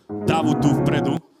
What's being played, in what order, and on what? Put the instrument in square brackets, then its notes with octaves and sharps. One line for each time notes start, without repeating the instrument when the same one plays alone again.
[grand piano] G#2
[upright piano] G#3
[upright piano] F#3 [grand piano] A#3
[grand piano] B2 [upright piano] D#3
[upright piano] C#3
[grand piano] C#2 [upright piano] D#3
[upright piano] F3 [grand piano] C#4
[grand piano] B2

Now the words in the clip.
davu tu vpredu